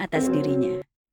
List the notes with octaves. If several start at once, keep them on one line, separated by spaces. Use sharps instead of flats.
C4
F#3 C#4